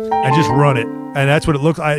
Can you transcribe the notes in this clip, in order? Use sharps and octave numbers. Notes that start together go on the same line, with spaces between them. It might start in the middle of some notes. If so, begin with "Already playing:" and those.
Already playing: A3
G5 A#5
D3 A5 C6
G5 A#5
C4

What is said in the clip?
and just run it, and that's what it looks like.